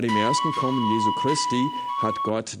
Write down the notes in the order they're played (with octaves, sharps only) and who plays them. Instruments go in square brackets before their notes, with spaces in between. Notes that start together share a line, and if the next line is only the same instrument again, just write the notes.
[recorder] B5
C#6
C#6
B5
B5
C#6